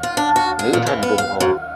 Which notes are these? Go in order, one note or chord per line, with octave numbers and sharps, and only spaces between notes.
F4
D4
F#4
G#4
A#2
E3
B3
F5
F#2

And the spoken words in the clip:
Nữ thần vùng hồ,